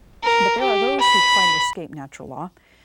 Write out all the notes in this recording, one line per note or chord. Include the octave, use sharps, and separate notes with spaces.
A#4
G4
B5